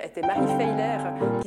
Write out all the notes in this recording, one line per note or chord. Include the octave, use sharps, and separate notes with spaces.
G5
D3 G3 C4 D#4 F5
G5
G#5
A#2 G3 A#3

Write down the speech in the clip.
était Marie Feiler, qui